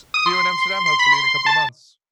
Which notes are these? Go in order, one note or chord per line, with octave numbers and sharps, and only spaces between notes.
D#6
C6
C6
B5
C6
A5